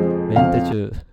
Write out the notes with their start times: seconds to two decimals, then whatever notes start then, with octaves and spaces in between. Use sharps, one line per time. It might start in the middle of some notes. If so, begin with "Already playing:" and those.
Already playing: F2 F3 G#3
0.36 F2 F5